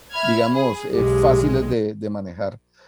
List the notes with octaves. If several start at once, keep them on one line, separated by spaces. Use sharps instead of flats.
E5 B5 F6 G#6
G#4
B1 G#3 G4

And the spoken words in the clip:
digamos, eh, fáciles de, manejar.